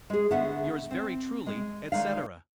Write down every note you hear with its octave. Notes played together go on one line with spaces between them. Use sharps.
G#3 G#4
D3 A3 B3 E5 F#5
C4
G#3
D#3 G#3 D#4 D5 F5